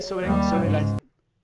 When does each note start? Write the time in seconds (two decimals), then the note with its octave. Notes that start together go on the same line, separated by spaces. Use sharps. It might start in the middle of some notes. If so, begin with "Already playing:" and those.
0.22 D#2 G3
0.57 C#2 G#2